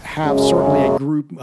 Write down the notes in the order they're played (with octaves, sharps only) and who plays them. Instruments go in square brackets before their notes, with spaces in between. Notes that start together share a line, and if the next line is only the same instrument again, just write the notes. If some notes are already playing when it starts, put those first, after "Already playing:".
[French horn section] F#2 C#3 G#3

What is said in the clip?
have certainly a group